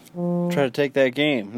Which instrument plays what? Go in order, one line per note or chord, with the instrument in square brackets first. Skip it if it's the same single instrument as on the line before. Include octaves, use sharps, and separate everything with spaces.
[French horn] F3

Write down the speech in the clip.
try to take that game.